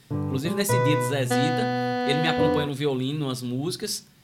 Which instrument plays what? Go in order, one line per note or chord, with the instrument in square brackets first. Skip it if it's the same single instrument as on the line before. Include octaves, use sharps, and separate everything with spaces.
[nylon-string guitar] G2 D3
G3 G#3
[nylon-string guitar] B2 D#5 [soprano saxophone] B4
[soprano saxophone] B3
[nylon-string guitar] F2 D4 B4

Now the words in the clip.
Inclusive, nesse dia de Zezita, ele me acompanha no violino, nas músicas.